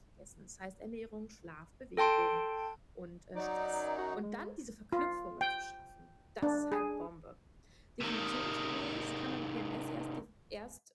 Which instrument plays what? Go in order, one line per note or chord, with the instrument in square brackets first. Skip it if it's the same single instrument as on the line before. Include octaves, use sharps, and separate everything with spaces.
[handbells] A4 G5 A5 C6 D7
[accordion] F#2 F#3 D#4 [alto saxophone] D5
[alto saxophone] F#4
G#3
[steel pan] F4
G5
D4
G#4
[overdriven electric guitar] C3 D#3